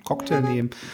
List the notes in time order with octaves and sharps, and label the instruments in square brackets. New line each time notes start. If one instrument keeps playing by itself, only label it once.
[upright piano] C#4
[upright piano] B2 [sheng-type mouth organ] G#4
[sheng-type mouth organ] G#4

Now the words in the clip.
Cocktail nehmen